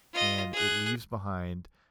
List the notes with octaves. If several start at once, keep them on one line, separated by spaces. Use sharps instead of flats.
F4 D#5
G#4 F#6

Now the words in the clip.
and it leaves behind